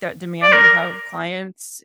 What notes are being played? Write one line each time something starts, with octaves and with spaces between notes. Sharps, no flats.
D5
A#4
A#4